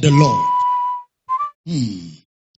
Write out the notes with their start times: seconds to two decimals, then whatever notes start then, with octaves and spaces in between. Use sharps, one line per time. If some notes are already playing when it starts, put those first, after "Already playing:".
0.11 B5
1.29 C6
1.39 D6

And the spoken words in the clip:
the Lord. Hmm.